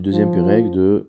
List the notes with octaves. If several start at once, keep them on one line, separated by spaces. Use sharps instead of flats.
F3